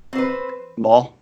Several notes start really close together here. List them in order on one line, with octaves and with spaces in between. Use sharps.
C4 C5 B4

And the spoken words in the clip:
Maul.